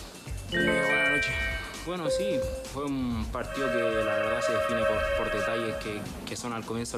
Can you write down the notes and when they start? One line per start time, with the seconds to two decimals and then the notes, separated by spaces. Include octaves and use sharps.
0.52 F3 A3 G6 A#6 F#7
0.67 A4 C5 D#5 C#7
0.90 E5 G6 A#6 D7
2.05 C5
3.44 C#5 D#5 E6 G6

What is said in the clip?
Eh, buenas noches. Bueno, sí, fue un partido que la verdad se define por, detalles que, que son al comienzo